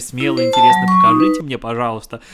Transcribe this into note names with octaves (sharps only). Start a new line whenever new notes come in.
E4
C5
A5
F#3
C#6
D#4
B4